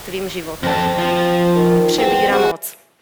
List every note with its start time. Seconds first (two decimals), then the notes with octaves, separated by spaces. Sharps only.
0.63 F2 C4 A4
0.98 F3
1.55 D#3
1.98 E2 C4
2.33 G#3 F#4